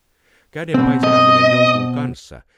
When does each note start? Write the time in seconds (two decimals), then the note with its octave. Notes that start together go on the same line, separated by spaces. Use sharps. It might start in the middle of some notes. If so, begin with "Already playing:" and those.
0.74 B2 C4
1.04 D#5